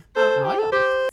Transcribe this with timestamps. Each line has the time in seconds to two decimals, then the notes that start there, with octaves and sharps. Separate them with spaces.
0.16 A4 C5
0.44 G4
0.59 A4
0.72 G4 C5